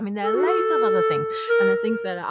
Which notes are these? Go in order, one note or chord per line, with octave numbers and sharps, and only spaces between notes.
A4
F#4
A4
A#4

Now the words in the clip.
mean there are loads of other things and the things that are